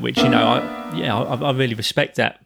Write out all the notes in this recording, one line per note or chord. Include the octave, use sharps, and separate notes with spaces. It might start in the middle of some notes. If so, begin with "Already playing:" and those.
A#3 B3 D4 E5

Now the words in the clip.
Which you know, I yeah, I, I really respect that.